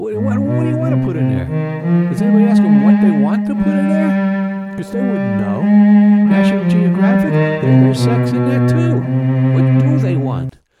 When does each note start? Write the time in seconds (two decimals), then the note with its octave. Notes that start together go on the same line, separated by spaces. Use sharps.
0.13 G#2
0.47 B2
0.81 C3
1.15 C3
1.49 D#3
1.83 F3
2.18 G#3
3.55 G3
4.92 G3
5.60 G#3
6.28 G3
6.63 F3
6.96 G3
7.30 D#3
7.65 C3
7.99 B2
8.33 B2
9.02 C3